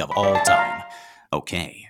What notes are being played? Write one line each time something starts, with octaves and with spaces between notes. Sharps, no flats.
B5
D5
A5
F5
A#5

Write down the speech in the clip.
of all time. Okay,